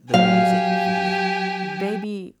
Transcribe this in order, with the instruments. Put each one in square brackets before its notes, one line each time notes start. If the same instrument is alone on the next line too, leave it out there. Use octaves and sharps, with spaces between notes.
[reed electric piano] F#3 [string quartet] G4 G#5 [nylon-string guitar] F5